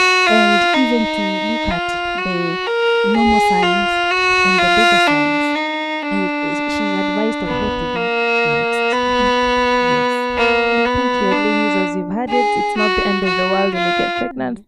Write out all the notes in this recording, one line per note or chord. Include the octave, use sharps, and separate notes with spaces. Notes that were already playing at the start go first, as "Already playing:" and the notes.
Already playing: F#4
F4
D#4
F4
F#4
A#4
G#4
F4
F#4
F4
D4
D#4
D4
B3
A#3
B3
A#3
B3
D4
G#4
F#4
F#4
F4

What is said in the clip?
and even to look at the normal signs and the danger signs. And uh, she's advised on what to do next. Yes Well, thank you, ladies. As you've heard it, it's not the end of the world when you get pregnant.